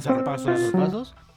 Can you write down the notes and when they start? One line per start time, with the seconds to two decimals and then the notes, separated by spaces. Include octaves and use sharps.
0.09 C4
0.48 F4
0.74 F#3